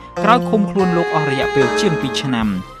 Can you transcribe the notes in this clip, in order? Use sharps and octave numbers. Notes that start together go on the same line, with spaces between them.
F3
F#4 G#4
G3 A3 D#4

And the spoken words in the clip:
ក្រោយឃុំខ្លួនលោកអស់រយៈពេលជាង2ឆ្នាំ